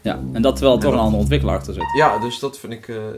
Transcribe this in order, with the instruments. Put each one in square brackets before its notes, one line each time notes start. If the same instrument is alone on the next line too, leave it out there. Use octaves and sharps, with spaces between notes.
[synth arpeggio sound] C2
C#2
A#5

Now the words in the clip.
Ja, en dat terwijl er toch een andere ontwikkelaar achter zit. Ja, dus dat vind ik eh,